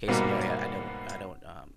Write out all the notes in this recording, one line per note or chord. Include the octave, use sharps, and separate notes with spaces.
G#2 B2 G3 A#3 B3